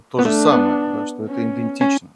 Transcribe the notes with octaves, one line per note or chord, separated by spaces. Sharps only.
B3
A3 D4
B3
C#4
C#4